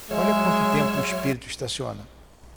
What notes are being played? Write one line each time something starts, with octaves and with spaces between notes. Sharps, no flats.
F#3 G#3 C#5 E5 F6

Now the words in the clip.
Olha quanto tempo o espírito estaciona.